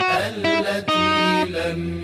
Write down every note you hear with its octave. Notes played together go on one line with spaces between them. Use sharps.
F#4
E4
D#4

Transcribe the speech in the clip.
التي لم